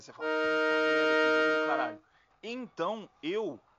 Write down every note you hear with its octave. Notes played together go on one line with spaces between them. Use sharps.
D#4 A#4